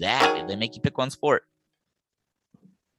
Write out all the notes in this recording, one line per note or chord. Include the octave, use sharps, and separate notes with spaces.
D#3 F#3 G#4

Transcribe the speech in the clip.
that. But they make you pick one sport.